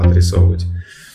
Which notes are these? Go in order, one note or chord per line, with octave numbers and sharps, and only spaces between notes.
F2
F2